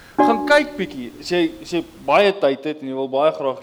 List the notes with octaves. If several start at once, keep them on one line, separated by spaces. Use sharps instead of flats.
D4 F#4 D5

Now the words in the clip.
Gaan kyk bietjie, as jy as jy baie tyd het en jy wil baie graag